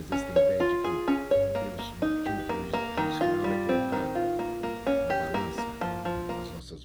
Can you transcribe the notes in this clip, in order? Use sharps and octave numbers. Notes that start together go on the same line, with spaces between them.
C#4
C#5
F4
G#4
C#4
C#5
A#3
A#3
D#4
G4
A#3
A#3
D#3
F4
G3
C4
D#3
F4
A#3
A#3
C#4
G4
A#3
A#3
F3
F3
A#3